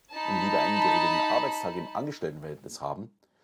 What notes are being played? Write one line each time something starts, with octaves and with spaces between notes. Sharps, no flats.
D#4 A5 B5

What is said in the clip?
und lieber einen geregelten Arbeitstag im Angestelltenverhältnis haben